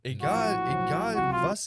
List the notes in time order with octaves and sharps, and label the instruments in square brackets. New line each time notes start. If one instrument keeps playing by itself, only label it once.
[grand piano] A#1 A2 F#3 [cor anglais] F#4
[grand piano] A#1 A2 F#3
[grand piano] C#2 C3 F#3 C4 [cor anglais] F#4
[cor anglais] F4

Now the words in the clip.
Egal, egal, was